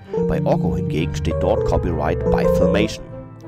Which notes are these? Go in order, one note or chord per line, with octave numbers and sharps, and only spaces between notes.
A4
F3 A#4
D3
F3
G2
D3
D#2
D#2
C#5
D#2 C5
B2 A4 B4
C#2
C#2
B2
F3 A4 B4
D2 A#4 C5
F3 B4 C#5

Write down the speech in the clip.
Bei Orko hingegen steht dort Copyright by Filmation.